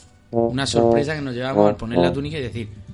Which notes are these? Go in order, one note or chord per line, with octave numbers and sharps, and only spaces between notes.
A#2
A#2
G#2
F2